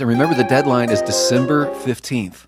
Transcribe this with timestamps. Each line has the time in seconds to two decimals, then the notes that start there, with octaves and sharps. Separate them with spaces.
0.14 G3 C#4 F4 G5
0.23 G#5
0.33 G5
0.51 G5
0.87 F3 C4 G4 A#4 D#5
1.13 C5
1.36 C#5
1.61 G#3 C#4 G4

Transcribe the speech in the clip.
And remember, the deadline is December 15th.